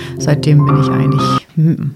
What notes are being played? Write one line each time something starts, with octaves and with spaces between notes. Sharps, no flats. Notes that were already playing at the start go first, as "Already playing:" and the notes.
Already playing: F2 C3 F3
F2 C3 F3
C6
C3 G3 C4 D6
C3 G3 C4 D#6